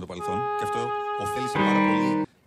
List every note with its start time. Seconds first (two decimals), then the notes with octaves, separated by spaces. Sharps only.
0.20 G#4
1.55 D#3 G3 B4 C5